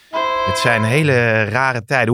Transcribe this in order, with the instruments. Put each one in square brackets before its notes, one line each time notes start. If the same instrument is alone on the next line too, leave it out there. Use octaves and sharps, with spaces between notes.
[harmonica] E4 [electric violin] C5